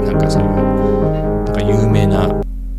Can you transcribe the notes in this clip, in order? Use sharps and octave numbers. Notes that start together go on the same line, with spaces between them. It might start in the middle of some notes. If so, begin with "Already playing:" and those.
Already playing: G2 G#3 C4
D#3
G2
C4
G#3
D#3
G#2
G#2
G3
D#3
G#2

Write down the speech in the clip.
なんかそういう、なんか有名な